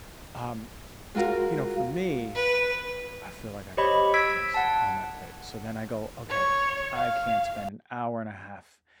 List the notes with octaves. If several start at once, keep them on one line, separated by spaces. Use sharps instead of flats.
G#3 F4 F#4 A#4 F5
B4
G4 C5 C#5 D#5 B5
E6 G#6 B6 D7
F#5 A5
C#5
F5